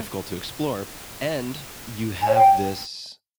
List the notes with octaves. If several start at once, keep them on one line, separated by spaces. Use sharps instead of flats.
G#5
C#5
G5